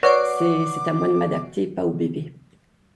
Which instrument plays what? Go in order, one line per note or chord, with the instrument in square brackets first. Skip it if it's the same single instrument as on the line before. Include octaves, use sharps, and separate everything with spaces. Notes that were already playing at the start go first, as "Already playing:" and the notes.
[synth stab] F#4 C7 D7 [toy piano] B4 D5 [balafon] C#5 [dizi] D6